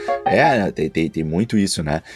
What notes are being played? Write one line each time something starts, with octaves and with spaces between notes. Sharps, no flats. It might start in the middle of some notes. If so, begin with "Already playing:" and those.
Already playing: F4 G#4
C#5 F5
D#5 G5
F5 G#5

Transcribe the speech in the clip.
É, tem, tem, tem, muito isso, né?